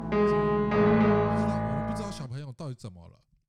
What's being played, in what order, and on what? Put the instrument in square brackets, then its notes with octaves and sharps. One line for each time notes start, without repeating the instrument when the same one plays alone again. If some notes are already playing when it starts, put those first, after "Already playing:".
Already playing: [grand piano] B1 A2 E3
G#3
A1 A2 E3 G#3
A3
G#3